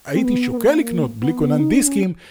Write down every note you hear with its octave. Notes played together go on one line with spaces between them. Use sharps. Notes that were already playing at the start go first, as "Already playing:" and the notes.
C4
B3
B3
A#3
B3
D#4
D4
C#4